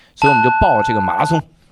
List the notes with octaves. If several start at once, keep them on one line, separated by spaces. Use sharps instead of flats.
A5 F#6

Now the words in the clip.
所以我们就报这个马拉松，